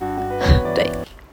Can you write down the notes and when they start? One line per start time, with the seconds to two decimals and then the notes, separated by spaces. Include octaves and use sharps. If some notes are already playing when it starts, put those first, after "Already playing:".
Already playing: G2 F#4
0.17 G2 F#4
0.30 B4
0.41 B3 C#5
0.64 E3 D5